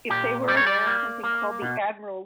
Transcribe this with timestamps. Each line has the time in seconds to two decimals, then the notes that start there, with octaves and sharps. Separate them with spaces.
0.10 A#2 G4
0.48 G3 D5
0.57 C#5
0.67 D5
0.86 A#3
1.24 A#3
1.62 B2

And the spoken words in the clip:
if they were aware of something called the Admiral